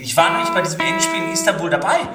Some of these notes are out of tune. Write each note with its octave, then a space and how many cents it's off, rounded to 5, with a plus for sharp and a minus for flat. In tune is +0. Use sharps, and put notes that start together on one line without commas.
E4 +25
E4 -15